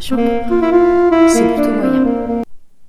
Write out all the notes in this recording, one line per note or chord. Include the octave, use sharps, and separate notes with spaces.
C4
A#3
F4
E4
F4
E4
A#3
D4
C4
A#3
A#3